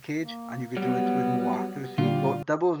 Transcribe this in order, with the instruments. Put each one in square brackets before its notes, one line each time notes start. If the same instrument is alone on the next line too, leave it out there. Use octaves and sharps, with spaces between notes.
[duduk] A#3
[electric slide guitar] F#3 G3 [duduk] B3
[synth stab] A#2 D3 [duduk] G3 [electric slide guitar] F4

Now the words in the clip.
cage and you could do it with more accuracy. So doubles